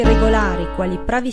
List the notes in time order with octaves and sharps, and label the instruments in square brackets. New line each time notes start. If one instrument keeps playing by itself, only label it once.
[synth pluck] G#1 [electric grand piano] C#4 D#4 A4